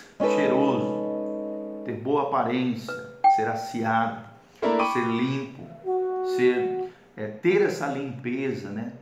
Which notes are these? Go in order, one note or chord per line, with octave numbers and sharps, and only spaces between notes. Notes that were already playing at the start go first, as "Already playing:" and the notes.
G#3 C#4 D#4 A4 B4
B4
G5
A3 A#3 D4 E4 A#4
G5 B5 C#6 D6 D#7 F#7
F#4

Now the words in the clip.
cheiroso, ter boa aparência, ser aciado, ser limpo, ser é, ter essa limpeza, né?